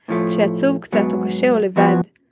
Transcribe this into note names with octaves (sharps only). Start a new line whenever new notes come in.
A2 F3 A3
G#2 F#3 B3
F2 F3 B3 F#4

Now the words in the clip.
כשעצוב קצת או קשה או לבד,